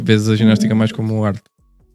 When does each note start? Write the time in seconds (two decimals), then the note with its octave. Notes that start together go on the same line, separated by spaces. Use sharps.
0.39 A3
0.48 G3
0.57 A3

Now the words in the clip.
Vezes a ginástica mais como arte.